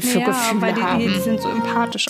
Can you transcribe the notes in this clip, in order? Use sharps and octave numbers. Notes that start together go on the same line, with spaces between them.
C3 F#3 C#4 G#4
A#4
F2 C#3 G#3 C#5
C5
A#2 F3 C4 A#4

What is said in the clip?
für ja, Gefühle weil die, haben. Die sind so empathisch